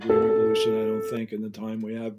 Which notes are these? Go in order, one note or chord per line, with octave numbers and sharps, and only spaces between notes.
A4